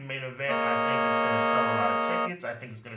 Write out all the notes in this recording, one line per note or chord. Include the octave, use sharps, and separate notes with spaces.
A#3 G#4 C#5 D#5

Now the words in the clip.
main event. I think it's going to sell a lot of tickets. I think it's going